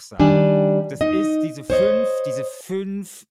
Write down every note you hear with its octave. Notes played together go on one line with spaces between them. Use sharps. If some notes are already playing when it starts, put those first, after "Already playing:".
D#3 G3 D4 G#5
D#4 D#5
C5 C#5 D#5